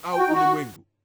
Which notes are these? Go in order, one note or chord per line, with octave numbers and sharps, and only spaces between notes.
G5
F#4
G5
D#4
F#4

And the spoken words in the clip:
au ulimwengu.